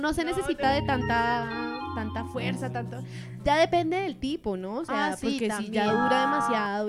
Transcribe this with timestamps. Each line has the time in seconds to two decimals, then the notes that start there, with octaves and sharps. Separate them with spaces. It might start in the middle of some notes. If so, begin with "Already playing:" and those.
0.61 D2 G#2 C#3 A#5
1.01 C#3 A4 A#5 A#6
1.50 D#4 G#5 D6 F6
1.81 F2 C#4 F4 C6
2.35 B2 F#3 D#4
5.86 A2 D#3 G3 A#3 G#5 E6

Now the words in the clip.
no se necesita de tanta, tanta fuerza, tanto, ya depende del tipo, ¿no? O sea, Ah, porque si ya dura demasiado